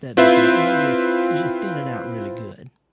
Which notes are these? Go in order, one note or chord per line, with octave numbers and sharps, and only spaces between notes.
C4 E4 F4 B4 C5 E5